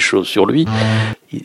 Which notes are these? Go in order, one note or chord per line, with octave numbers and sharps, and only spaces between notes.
A2